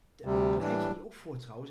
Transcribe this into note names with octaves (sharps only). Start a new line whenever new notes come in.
D2 C3 G3
A2 E3 G3 D4